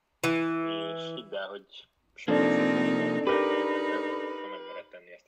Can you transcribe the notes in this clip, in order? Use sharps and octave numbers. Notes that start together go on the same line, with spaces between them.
E3
C3 F3 A#3 C4 D4 D#4 A4 D5
D#4 G4 A#4 B4